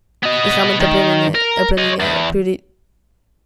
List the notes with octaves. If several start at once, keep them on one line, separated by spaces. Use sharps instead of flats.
B3 D#5
D#3
A#4
C#5 D#5
E2